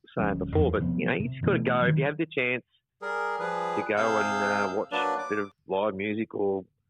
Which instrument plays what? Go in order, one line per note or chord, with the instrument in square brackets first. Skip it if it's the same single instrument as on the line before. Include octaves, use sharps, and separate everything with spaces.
[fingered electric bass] D1 F3 G3 C#4
E2 F3 F#3
C3 F3 B3
C3
B2 E3 G3 A3
D#3 F#3
[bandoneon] G3 G#4 A#4
F3 G3 G#4 B4
C3 G#4 F5 E6 G6
F#3 A#3 D4 B4 D5
D6